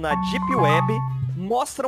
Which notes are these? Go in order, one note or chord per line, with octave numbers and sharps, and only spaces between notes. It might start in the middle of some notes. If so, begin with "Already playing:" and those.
Already playing: C#2
F#3 A5 C#6
C6
C#6
C3 G#5 C6
D#6
A5 C#6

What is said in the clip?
na Deep Web, mostra